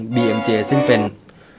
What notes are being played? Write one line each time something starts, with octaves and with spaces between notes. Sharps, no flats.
B3 C#4 C#5 F5
B3 D4 D#4 F#4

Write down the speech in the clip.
BMJ ซึ่งเป็น